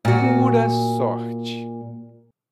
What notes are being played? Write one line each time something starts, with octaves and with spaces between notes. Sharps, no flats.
A#2 F#4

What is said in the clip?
pura sorte.